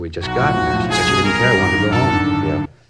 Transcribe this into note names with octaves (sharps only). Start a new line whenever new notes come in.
B1 F#4
A2 F3
B1
A2 F3
B1 G#4
B2 G3
B1 A#4
B2 G3
G#1
F#2 D3
G#1 A4
D3